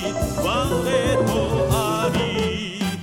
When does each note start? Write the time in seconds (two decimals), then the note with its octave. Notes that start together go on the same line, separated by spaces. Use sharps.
0.05 A#1 D#5
0.16 E5
0.22 A#1 D#5
0.37 A#1 D5
0.54 A#1 C#5
0.71 F3 B4
0.87 A#1
0.93 C5
1.03 A#1 C#5
1.14 C5
1.20 A2
1.36 F#1 C#5
1.53 C3
1.58 C#5
1.69 C3
1.86 E3
2.02 F2 B4
2.18 F#1 A#4
2.35 A4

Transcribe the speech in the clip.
我とあり